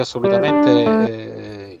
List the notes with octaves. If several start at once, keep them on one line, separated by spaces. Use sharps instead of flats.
G3
D4
A3